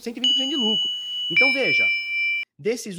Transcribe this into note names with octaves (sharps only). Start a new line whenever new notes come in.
F#7
D7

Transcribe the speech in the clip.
120% de lucro. Então veja, desses